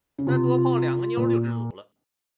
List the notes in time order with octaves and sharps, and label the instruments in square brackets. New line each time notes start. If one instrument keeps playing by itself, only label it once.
[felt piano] C#3
[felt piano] C3 [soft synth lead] F4
[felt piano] A#2